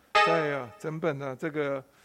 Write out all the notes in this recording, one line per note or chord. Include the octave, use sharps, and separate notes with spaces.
G#4 A4 D#5 E7